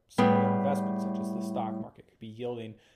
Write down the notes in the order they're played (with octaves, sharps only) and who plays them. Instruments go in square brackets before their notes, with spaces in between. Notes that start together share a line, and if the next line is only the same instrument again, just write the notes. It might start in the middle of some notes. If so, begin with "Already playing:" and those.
[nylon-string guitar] A2 G3 B3 G#4 G5